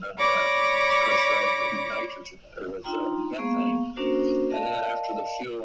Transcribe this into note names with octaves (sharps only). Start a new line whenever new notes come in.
C#5 D5 B5 D6 A#6
D4 D#4 F4 G5 A#5 C6
G#3 A#3 B3 G#4 F5 C#6
A#3 C#4 D4 F#4 A#4 C5
A#4 D5 D#5 F5 A5